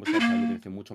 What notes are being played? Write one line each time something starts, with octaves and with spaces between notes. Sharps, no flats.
D#4
E4
A#3